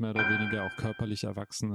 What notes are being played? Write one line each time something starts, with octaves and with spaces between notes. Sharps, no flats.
G6 D7